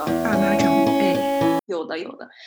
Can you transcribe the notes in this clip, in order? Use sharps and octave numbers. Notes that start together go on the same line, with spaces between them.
E2
C#4
C#4
C#4
C#4
E3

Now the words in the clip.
爸妈长辈，有的，有的。